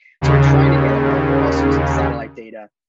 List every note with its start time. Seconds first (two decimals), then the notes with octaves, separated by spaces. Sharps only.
0.21 D#2 C#3